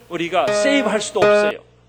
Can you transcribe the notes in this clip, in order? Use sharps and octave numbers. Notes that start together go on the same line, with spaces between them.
G#3
G#3